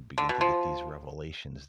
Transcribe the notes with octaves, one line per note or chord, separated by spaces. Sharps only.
D3
B2
F3